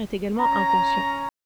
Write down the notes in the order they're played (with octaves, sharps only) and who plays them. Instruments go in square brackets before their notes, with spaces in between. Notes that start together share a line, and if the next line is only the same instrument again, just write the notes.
[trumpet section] C#4 A#5